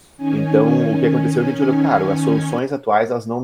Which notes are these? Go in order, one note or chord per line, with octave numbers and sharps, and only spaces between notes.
D#3 C#4 G#5